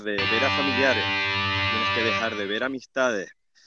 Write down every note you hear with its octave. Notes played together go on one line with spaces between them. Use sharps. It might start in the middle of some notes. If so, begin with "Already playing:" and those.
D4 G4